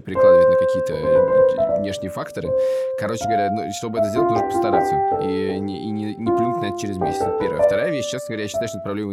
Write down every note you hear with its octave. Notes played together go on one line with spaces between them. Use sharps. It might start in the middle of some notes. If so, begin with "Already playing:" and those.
C5
B4
C5
B4
C5
B4
E5
D5
C5
F5
E5
F4
G4
F4
G4
A4
G4
F4
G4
A4
B4
D5
E5